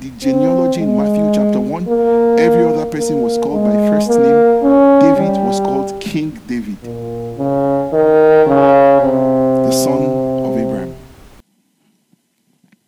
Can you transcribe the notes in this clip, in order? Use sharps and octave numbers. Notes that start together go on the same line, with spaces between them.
C4
G#3
A#3
A#3
G#3
A#3
C#4
G3
A#2
C#3
D#3
C#3
C3